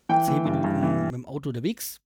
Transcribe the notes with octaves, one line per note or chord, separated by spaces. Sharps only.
E3 G5
E3
G2
G2
E3